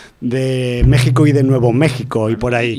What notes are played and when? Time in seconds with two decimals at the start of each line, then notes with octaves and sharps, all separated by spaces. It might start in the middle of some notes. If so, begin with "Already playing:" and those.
0.81 B2 D3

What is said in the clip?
de México y de Nuevo México y por ahí.